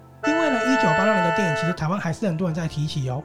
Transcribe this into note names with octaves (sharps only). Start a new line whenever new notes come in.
A4 E5 A5 F#6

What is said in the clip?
因为呢，一九八六年的电影其实台湾还是很多人在提起哦。